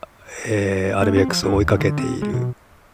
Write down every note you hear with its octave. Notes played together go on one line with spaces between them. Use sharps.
A3
C4
F3
G2
D#2
G2
D3
C4
G#3
B2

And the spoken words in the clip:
えー、アルビレックスを追いかけている